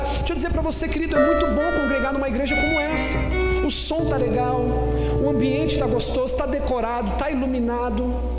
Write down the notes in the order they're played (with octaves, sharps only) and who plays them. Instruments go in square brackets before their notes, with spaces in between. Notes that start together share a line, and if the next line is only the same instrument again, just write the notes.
[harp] D5 F#6 A#6 [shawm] E5
[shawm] A#4
[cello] F#5
D#3 C4
F#4
[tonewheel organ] A#2 C#3 D4 A4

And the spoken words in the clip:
Deixa eu dizer para você, querido, é muito bom congregar numa igreja como essa. O som está legal, o ambiente está gostoso, está decorado, está iluminado,